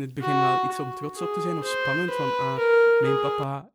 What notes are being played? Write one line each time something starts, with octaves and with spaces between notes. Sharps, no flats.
F#4
G#4
C5
B4
A#4
G#4